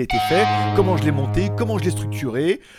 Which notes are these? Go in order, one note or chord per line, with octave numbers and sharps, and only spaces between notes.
G#2 F#5